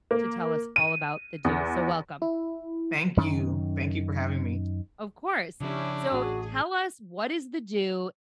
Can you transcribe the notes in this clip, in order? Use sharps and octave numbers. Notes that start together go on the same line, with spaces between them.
A#3
D#7
E2
E4
F#2 D#3 C#4
C#3 F3 C#4 D4 E4 G4
A1 A2 F#4 G#4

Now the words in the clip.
to tell us all about the Doux. So, welcome. Thank you. Thank you for having me. Of course. So, tell us what is the Doux?